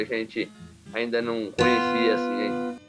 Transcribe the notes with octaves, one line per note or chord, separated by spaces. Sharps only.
B3 F4